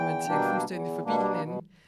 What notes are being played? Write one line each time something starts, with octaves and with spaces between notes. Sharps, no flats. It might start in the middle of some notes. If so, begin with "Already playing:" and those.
Already playing: E2 G5
B2 G3 A#3 D4
E2
B2 G3 A#3 D4
B2